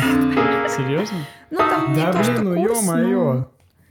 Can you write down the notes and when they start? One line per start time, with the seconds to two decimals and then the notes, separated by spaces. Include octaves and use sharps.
0.02 F2 D3
0.36 A#2 C#3 A#3 G#4 A4
1.59 D#4 F#4 E5 A5 D#6
2.16 B1 E3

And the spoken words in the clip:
Серьезно? Ну, там не то, что ну курс, ё-моё.